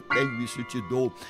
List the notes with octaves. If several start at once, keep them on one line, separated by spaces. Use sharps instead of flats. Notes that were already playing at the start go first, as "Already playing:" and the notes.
C#6 F6 B6 C7 D7